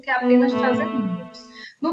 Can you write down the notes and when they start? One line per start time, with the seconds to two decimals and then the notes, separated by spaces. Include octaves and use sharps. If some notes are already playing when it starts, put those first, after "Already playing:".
0.21 B3
0.53 A3